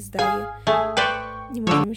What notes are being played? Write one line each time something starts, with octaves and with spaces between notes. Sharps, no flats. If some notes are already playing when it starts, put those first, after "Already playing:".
G#4 F5 G#5
A3 G#4
B4 C5 D5 G5 C#6
D3 F3 C#5 E6